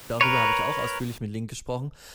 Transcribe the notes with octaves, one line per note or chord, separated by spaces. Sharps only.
A#4 B4 C#5